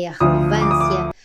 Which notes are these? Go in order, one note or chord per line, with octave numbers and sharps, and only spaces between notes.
D2 D3 F3 D#6
D6
D#6
D6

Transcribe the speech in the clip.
é a relevância,